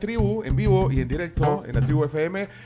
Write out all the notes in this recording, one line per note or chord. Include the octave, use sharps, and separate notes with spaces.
B2
C3
C3
C3
F3
E3
C3
D3
C3
B2
C3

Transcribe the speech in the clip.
tribu, en vivo y en directo, en la tribu FM,